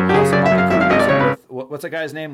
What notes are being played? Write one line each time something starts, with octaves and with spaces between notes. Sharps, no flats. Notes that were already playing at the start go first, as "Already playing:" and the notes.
Already playing: F#2
G4
C#3 G#4
F#2 D5
E5
F#2
F5
G#1 E5
F5
G#1 D#5
D5
C#3 C#5
B4